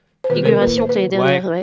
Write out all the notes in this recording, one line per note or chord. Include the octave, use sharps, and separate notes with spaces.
C5
D#3 B4
A#4
A#3 B4
C5
B4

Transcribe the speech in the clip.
le Figuration que l'année dernière, ouais.